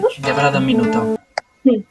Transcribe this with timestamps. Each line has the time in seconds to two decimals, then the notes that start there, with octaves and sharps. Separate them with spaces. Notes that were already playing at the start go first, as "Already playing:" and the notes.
0.23 C#3 A3 D#5
0.37 C#4 A#4
0.69 A3
0.83 A3 D4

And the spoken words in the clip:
Beatriz, ya para dos minutos.